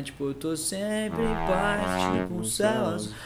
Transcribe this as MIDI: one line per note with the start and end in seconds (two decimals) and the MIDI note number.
1.10 1.74 40
1.77 2.22 42